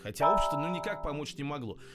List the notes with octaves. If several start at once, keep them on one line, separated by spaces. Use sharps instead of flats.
D5 E5 G#5 A#5 B5 E6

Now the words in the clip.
Хотя общество ну никак помочь не могло.